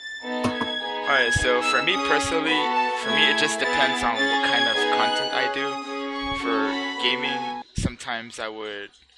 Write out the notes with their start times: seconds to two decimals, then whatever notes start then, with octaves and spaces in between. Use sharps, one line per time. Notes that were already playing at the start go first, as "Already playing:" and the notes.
Already playing: A6
0.22 B3 D#4 A4
0.51 G#6
0.78 B3 D#4 G#4
1.06 G#6
1.35 B3 D#4 G#4
1.62 E6
1.91 C#4 G#4 D#6
2.46 B3 F#4 A4 B5
2.74 A5
3.03 A3 E4 G#4 G#6
3.59 B3 E4 G#4 A6
4.15 C#4 G#4 A6
4.43 G#6
4.72 B3 D#4 G#4
4.99 F#6
5.28 C#4 G#4
5.55 D#6
5.83 C#4 G#4
6.11 C#6
6.39 C#4 F#4 A4
6.68 B5
6.96 B3 F#4 A4
7.25 G#5